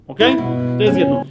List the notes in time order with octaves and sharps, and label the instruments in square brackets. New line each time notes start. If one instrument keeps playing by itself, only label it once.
[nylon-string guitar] E4
B2
C#4